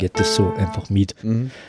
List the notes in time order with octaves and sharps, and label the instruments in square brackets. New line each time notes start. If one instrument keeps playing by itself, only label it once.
[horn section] A3 [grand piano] A4 G6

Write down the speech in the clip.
geht das so einfach mit, Mhm.